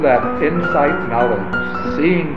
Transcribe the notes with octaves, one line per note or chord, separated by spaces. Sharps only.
D6
B3 D#6
F3 E6
F6
E6
F#6
F#3 F6
F#3 F#6
B3 F6
E6
B3